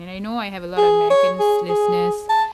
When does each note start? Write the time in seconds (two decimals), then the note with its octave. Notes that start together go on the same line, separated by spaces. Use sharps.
0.77 G#4
1.10 C#5
1.39 G#4
1.69 G#4
2.30 A5